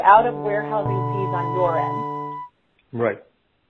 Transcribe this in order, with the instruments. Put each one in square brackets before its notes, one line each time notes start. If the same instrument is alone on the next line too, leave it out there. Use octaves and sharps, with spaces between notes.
[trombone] D3
[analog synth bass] B2 [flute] B5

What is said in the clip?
out of warehousing fees on your end. Right.